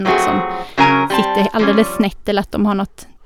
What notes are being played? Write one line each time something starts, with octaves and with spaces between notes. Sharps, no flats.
F3 F#3 A3 C4 F#4 G#4
C#3 F#3 C#4 A#4 G#5 A#5
G3 C4 A5
F3 G3 C#4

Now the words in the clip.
något som sitter alldeles snett eller att de har något